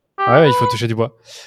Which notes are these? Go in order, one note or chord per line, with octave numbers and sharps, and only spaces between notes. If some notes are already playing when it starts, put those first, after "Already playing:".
G4
B4